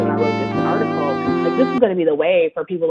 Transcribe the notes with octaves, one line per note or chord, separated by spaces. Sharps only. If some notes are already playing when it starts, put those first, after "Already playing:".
Already playing: A2 G3 D4 F4
A4
E3 B3 D4 F4 G4
F3 C4 F4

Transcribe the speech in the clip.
when i wrote this article like this is going to be the wave for people